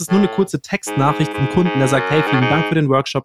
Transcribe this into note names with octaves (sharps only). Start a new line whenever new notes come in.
A2
G#2
G#2
G#2
F#2
G#2
A2
G#2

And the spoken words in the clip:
es nur eine kurze Textnachricht vom Kunden, der sagt, hey, vielen Dank für den Workshop,